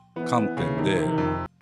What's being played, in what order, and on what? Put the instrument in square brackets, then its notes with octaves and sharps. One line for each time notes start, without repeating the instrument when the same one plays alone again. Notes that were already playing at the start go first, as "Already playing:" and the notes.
[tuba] E3 [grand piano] B3
[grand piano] B3
C#3
[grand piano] C3 [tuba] D#3
[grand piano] C3
F2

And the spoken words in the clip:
観点で、うん